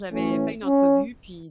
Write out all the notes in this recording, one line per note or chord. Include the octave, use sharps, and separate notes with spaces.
A2 E3 A3 C#4
C#4